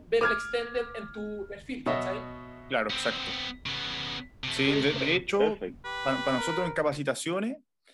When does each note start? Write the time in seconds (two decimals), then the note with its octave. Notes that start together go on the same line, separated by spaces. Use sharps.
0.21 D6 F6 G#6
1.86 B2 C#5 D#5 E5
2.90 B3 C4
3.66 C#3 B3
4.44 C3 A3
5.85 G4 B4
6.37 A#4